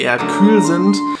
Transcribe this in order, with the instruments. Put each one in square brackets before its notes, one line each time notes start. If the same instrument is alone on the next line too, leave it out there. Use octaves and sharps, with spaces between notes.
[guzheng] C#3 F#3 A3 D4 [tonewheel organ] A#5
[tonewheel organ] C6